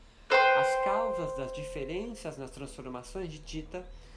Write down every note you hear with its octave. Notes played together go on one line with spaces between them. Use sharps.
B4 C5 G5 C6